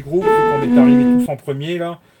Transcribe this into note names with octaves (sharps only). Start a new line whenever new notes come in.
A4
B3